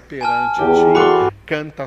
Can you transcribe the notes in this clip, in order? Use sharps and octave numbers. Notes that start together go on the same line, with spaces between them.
G#5 A5 F6
E2 G4
F#4 A4 B5 C6 D6